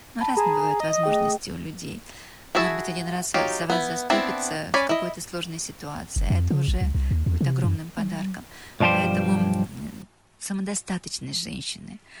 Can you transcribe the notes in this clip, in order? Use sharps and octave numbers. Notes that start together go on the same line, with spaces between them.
A5 B5
G#4 A#5
D#5
A3 G#4 G5
E4 F#4 G#4 E5 A5
F#3 D#4 F4 G4
B3 E4
B3 C4 D4 E4
C#4 D5 G#5 B5
E4 D#5
F#1
F2
C#3
A1
C#2
C2
D#2
E2
C3
F#2
B1 G2 F3 G3 G4 C5